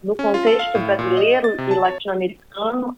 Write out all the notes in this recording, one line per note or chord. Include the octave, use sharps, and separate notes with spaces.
C#4
F4
A4
F5
A2
A#2
D#5
A6
C3
A5
C#5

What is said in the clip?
no contexto brasileiro e latino-americano